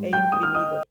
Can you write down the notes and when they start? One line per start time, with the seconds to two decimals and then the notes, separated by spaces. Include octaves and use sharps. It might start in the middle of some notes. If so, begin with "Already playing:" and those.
Already playing: G#2 G3
0.13 G5 G6
0.32 D#6
0.43 F6
0.54 D#5 D#6